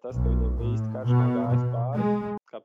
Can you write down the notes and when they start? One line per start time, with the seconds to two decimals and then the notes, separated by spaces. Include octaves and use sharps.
0.12 B1
0.59 A2
1.05 B2
1.49 B2
1.94 G#3